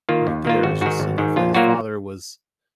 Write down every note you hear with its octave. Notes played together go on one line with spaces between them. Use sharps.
D#3 A#3 F4
D#2
D#3 A#3 F4
G#1 F#4
G#2 D#3 F#4
G#1
G#2 D#3
A#1 F4
A#2 F#3 A#3 F4 F#4